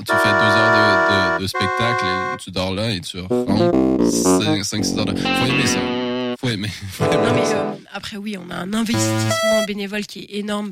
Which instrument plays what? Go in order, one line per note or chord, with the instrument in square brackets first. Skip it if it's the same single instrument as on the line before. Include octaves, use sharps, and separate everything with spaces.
[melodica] E4 F#4 A#4 D5
F#4 C5
[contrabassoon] B2
E1
F3
C2
A#1
A#1
F#2
D#3
F#1
[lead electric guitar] C4
B2
[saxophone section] D3 E3 G3 G#3 B3
[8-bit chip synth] A2
E5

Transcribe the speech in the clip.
Tu fais deux heures de, de, de spectacle et tu dors là et tu rentres 5, 6 heures de... Faut aimer ça. Faut aimer. Faut aimer Non mais euh, après oui, on a un investissement bénévole qui est énorme